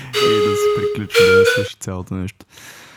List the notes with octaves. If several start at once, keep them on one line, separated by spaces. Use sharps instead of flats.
G#4
A#4
B4